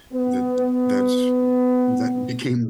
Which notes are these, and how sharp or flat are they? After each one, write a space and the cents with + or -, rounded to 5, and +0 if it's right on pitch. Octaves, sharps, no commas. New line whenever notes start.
B3 +25